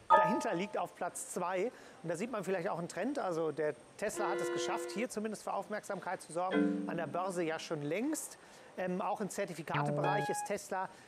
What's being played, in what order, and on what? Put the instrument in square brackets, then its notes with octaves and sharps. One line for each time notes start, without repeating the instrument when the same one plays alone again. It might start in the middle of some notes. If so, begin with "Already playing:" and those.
[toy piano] D5 D#5 A5 A#5 D#6
[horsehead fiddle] F4 B4
[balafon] F#3 G#3 D4 A4 B4 C5
[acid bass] D3
[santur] G#5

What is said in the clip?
dahinter liegt auf Platz 2. Und da sieht man vielleicht auch einen Trend. Also der Tesla hat es geschafft, hier zumindest für Aufmerksamkeit zu sorgen. An der Börse ja schon längst. Ähm, auch im Zertifikatebereich ist Tesla